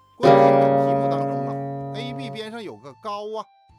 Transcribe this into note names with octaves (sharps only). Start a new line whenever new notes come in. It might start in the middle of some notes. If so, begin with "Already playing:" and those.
C#3 G3 A#3